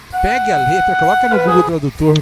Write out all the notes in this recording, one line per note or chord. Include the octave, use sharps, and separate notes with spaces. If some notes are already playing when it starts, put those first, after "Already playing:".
F#5
B4
G#4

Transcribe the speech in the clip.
pegue a letra, coloca no Google Tradutor